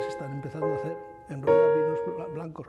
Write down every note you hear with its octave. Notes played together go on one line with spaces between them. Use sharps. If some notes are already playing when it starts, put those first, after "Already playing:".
Already playing: G#4 C5
G#4 C5
A#4 C#5